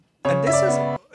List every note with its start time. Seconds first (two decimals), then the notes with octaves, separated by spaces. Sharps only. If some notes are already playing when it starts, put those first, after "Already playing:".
0.25 C#3 C#5
0.47 E5
0.53 D5
0.68 B3